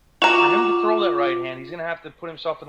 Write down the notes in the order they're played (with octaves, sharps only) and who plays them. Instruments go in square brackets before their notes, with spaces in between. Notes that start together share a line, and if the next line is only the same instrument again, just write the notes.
[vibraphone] F4 D6 [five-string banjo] F#4 A#5 [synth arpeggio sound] E7